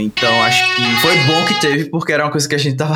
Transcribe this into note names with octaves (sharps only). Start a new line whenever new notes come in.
F#4
G#4
F#4
G#4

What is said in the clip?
Então acho que foi bom que teve, porque era uma coisa que a gente tava